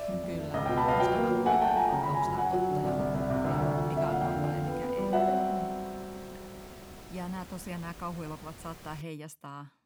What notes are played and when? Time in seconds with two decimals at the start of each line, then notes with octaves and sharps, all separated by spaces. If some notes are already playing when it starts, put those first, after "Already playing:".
Already playing: D5 E5
0.09 F2
0.24 F2
0.39 A3
0.54 C#2 D#5 F5
0.66 B2 F5 G5
0.77 A5 B5
0.85 B3 D#5 F5
1.00 F#3 F5 G5
1.16 A#3
1.31 F#3
1.46 A3 F#5 G#5
1.62 A3 G5 A5
1.76 F3 G#5 A#5
1.92 C#3 A#5
2.03 C#3 B5
2.14 G#5 A#5
2.23 F#2
2.37 F#2 F#5 G#5
2.53 F#3
2.69 D3
2.83 C2
2.99 C2
3.14 C2
3.30 C3
3.44 D2
3.60 D2
3.75 F3
3.91 C2
3.97 E5
4.05 A#2 F5
4.13 F#5
4.21 F2 F5 G5
4.36 D3
4.44 F5 G5
4.52 D3
4.67 B3
4.83 B3
4.98 G3
5.13 F#3 E5 F#5
5.28 C4